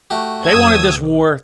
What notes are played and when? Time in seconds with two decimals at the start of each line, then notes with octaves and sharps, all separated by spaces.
0.10 A3 F#4 G4
0.45 D#6 E6 G#6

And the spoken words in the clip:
They wanted this war.